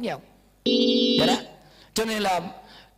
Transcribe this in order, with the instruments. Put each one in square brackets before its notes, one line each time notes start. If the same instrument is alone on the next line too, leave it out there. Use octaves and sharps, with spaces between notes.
[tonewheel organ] A#3 B3 C#4 G4 A4 B4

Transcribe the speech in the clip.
nhiều. Dạ Vậy đó cho nên là